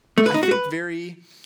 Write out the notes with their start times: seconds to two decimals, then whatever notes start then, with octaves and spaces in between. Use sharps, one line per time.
0.18 A3
0.26 B4
0.34 D#4
0.43 F#4
0.51 B4